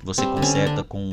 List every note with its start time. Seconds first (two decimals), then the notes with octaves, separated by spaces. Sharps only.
0.18 G3 C4
0.37 D3
0.42 C#4
0.55 D3
0.66 D4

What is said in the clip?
você conserta com